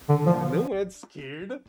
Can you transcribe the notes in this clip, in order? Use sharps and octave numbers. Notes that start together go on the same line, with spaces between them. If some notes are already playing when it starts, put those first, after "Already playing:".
D3
F3